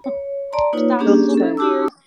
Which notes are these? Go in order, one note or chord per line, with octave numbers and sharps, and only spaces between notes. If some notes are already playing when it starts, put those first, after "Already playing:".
C#5
D5 A5 A#5 C6
A#3 D#4 F4 B4 C#5
A#3 C#4 D4 G4 G#4
C#4 A4
D#4 F#4 G4 A5 D6 E6